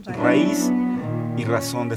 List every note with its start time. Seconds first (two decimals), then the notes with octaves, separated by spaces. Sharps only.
0.14 F#3 B3 C#4 D4 E4
0.56 F#3 B3
1.00 A#2 D#3
1.45 C#4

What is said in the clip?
Raíz y Razón de